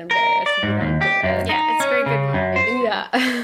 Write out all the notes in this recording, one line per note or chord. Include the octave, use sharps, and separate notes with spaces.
A#4
D5
G#2
D#2
G4
F#2
D#4
C#4
C#3
F#2
C5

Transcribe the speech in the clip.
embarrassed if you don't do it. Yeah, it's very good motivation. Yeah.